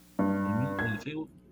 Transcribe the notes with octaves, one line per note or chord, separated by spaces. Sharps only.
G2
G#6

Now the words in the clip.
Los mil en el Facebook,